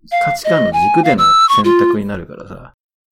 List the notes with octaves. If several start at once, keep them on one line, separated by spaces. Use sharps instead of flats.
F5
D#5
G#5
F5
E6
C#6
F4